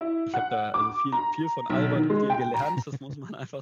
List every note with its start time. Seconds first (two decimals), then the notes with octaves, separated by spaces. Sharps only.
0.01 E4
0.34 F#5
0.74 D6
1.12 A#5
1.70 B1
1.94 D#3
2.10 G#3
2.30 G5
2.54 A#5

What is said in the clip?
Ich habe da also viel, viel von Albert und dir gelernt, das muss man einfach